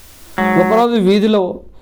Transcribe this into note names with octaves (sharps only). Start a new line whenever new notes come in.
G#2 F#3